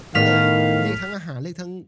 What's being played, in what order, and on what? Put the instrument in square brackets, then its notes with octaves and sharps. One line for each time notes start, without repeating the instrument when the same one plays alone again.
[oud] A2 B3 [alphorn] D#3 [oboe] F5 [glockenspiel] F6 B6 F7